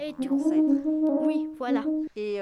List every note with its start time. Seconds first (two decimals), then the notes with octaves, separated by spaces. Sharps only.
0.18 C4
0.30 C#4
0.42 D#4
0.55 D#4
0.67 C#4
0.84 D#4
1.01 D#4
1.09 C#4
1.17 D#4
1.68 C#4
1.84 D#4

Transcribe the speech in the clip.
Et du coup, oui, voilà. Et